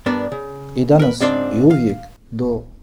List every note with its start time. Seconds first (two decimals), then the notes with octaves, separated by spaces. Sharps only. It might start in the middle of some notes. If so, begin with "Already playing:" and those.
0.06 G2 B3 D4 A#4 D5
0.32 C#3
0.99 A#4 B4
1.20 C#2 G#2 C4 D4 D5 C6
1.71 F5